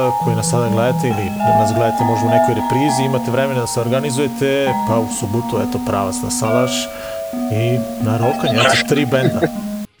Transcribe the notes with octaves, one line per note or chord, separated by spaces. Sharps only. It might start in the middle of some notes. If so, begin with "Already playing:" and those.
Already playing: G#5 A#5
E3
E3
G3
E3
G#3 D#5 G5
E5 G#5
A#3
E5 G#5
G#5
B3 G5 A#5
B3
E5 G#5
G5 A#5
A#3 G5 A#5
A#3
G#3 G5 A#5
B3
A#3
A#3
B3
C#5 E5
B3
A#3
A#3
B3
A#3 D#5 G5
B3
A#3
B3
A#3
A#3
G#3